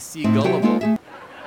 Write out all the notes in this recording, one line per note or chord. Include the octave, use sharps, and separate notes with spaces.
A2 C4 D#4
C3 F#3 F#4 G4 C#5 G5
G#3 A#3 D#4 F4 A4 B4
A3 G#4 E5